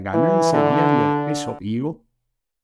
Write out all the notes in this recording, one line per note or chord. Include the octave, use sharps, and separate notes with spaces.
E3
D3